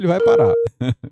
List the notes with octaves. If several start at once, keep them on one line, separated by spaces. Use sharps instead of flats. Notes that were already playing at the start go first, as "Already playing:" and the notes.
A#4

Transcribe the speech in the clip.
ele vai parar.